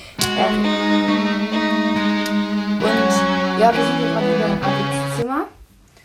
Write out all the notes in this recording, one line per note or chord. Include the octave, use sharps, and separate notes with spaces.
G#3 F#4
D#4
A3
D#4
G#3
E3
F#3 C#4
E3 C#4
B3
C#3 C#4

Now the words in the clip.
Okay. Ähm, und ja, wir sind hier gerade wieder in Avids Zimmer.